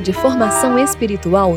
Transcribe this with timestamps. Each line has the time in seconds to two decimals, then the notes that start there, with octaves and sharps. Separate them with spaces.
0.15 E4 B5
0.41 G4
0.55 A#5
0.68 G4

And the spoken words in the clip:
de formação espiritual